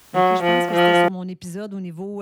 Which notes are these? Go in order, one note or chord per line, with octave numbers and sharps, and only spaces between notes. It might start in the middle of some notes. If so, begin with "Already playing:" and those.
F#3
F3
F3